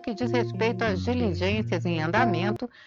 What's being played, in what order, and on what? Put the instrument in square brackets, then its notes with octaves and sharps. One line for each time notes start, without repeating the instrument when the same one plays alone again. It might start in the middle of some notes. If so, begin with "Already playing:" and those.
Already playing: [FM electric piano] F4
A#2
F#3
F#2
F3
A#2
F3
A#2 F4